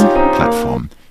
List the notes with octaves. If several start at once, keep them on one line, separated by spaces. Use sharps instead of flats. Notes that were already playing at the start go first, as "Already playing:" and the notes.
Already playing: C#4 D#4 F4 G4
C4 D#4
A#3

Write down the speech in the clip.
mhm. Plattformen,